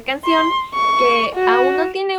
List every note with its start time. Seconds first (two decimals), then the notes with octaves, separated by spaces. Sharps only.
0.24 C6
0.74 C#6
1.35 F#4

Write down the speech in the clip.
canción que aún no tiene